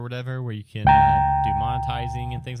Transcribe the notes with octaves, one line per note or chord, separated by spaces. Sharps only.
C#2 G5 A#5